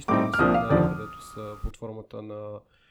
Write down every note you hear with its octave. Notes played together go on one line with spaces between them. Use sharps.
A2 G3 C4 D#4 D6
F6
C2 C3 F3 A#3 D4 D#6
F5
F1 D#2 D3 F3 D5